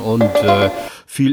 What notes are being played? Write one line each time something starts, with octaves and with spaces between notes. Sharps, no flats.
D4
D4
F4
D4